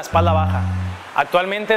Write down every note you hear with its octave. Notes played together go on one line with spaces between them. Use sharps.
F#2